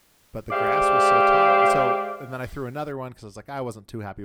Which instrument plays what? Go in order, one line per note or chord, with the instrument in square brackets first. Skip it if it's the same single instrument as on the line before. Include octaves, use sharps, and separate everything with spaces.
[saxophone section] G#3 G4 C5 D5 E5 F5